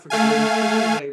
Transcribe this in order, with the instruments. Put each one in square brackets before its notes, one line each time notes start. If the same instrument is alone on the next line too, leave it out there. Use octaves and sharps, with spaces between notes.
[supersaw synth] A3 F5 G#5